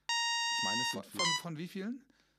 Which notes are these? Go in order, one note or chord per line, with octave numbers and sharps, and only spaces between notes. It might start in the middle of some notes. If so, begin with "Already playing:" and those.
A#5
C6
B5